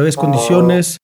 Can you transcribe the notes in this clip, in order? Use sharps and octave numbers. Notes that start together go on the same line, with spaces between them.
C#3
A#2
B2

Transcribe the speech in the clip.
¿Ves condiciones?